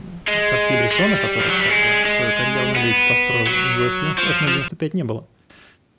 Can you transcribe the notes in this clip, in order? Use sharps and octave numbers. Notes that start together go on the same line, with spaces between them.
G#3
G#3
G3
F3
F#3
G3
G#3
G#3
B3
F#3
F3
F3